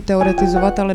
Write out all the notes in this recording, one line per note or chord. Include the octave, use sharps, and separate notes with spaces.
F4 G#5
F4 G5
B4 F#5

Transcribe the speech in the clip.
teoretizovat, ale